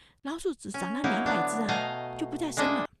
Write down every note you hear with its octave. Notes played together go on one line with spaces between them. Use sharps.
C#4
F#3 A#3 D#4 E4
D3 B3 D4
B2 A3 D#5 F5 G#5 A#5
G#3 A#3 D4 A4 D#5 E5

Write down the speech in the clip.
老鼠只长到两百只啊，就不再生了。